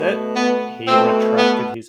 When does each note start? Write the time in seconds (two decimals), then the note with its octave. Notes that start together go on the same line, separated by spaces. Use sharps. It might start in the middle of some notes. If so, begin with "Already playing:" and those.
Already playing: B2 A3
0.36 B3
0.88 B2 A3 C4
1.38 B3